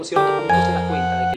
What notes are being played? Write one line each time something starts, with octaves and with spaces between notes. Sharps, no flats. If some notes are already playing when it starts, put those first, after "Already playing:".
D3 G4 A#4
F2 F3 G#5
F#5